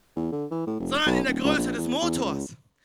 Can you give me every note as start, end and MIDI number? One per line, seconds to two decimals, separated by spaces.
0.16 0.29 40
0.32 0.45 50
0.51 0.66 52
0.67 0.76 45
0.80 0.96 29
1.06 1.20 35
1.26 1.44 27
1.44 1.55 37
1.57 1.76 34
1.78 1.96 40
2.02 2.21 40
2.23 2.43 37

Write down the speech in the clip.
sondern in der Größe des Motors.